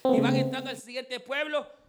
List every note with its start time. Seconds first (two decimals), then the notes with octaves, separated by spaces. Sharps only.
0.05 C4
0.09 B3
0.13 A3
0.18 C#3